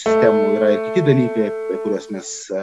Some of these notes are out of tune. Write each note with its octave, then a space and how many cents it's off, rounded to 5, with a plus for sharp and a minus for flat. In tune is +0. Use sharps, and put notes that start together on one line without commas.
A3 +5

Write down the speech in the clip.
sistemų, yra ir kiti dalykai, kuriuos mes